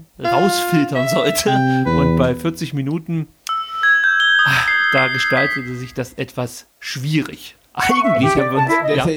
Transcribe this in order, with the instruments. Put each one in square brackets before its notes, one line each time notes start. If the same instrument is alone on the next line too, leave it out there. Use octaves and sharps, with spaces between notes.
[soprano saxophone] F4
E5
[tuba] C3 [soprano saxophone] G5
[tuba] E2 [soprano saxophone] B4
[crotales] E6
G#6
G6
G7
D#6
C7
C7
B6
[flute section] F#5
C#6
E5
G4
D5
A5
E4
D#5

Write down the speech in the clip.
rausfiltern sollte. Und bei 40 Minuten, ah, da gestaltete sich das etwas schwierig. Eigentlich deswegen, haben wir uns, ja.